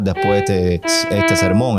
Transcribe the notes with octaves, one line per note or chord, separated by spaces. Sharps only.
G4
E4
E4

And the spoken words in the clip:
después este, este sermón.